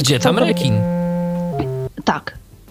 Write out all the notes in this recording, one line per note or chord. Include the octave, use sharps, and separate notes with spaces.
F3
C#3
C3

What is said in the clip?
I gdzie tam rekin? Tak.